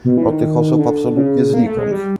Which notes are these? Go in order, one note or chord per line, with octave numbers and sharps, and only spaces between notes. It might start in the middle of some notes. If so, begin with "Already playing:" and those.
B2
E3
D#3
D3
C#3
A#3
A3
G#3
G3